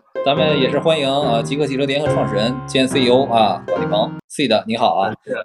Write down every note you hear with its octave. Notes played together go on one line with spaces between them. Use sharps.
C5
G#1 F#2 D#3 C5
A#4
C5
D#2 C#3
C#2 C#3 C5
C2 A#2
C5
F2 D#3 A#4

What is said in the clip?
咱们也是欢迎啊，极客汽车联合创始人兼 CEO 啊，管立鹏 C 的，你好啊，